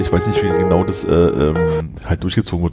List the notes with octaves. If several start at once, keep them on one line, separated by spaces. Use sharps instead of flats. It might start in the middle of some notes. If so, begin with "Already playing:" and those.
Already playing: F#4 G#4
G#4
G#4
A#4
G#4
A#4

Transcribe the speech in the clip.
Ich weiß nicht, wie genau das äh, ähm, halt durchgezogen wird.